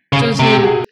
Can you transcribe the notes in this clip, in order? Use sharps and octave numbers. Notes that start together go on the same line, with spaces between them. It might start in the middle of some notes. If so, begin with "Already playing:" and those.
C#3
C3
G4 A4
F#4 G#4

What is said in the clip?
就是